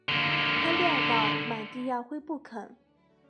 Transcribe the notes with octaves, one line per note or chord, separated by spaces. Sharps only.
D3 A#3